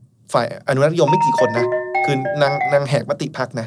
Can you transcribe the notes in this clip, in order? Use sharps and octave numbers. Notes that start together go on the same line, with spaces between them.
A#5
A#5
D#5
F#4
D#5
G5
D5
G5
F#5